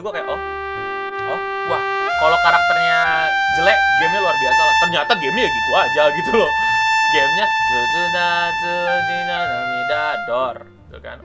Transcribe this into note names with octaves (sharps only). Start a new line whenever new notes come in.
G4
G4
F5
G5
A5
A5
A5
A5
A5
A5
G5
F5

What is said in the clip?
Gue kayak oh oh wah kalau karakternya jelek gamenya luar biasa lah ternyata gamenya ya gitu aja gitu loh gamenya Zuzuna Zuzina Namida Dor. Gitu kan?